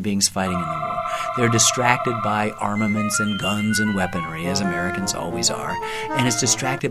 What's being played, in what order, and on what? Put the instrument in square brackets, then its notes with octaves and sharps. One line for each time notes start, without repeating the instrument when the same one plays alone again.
[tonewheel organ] E5 F5 C6 D6 E6
[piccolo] C7
D#5
F6
G7
F7
C7
F#6
B5
G5
C#6
[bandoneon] C#3
F4
G#2
E2
A#2
A3
A#5
A4
D#4
F5
A2
F4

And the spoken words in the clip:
beings fighting in the war. They're distracted by armaments and guns and weaponry, as Americans always are. And it's distracted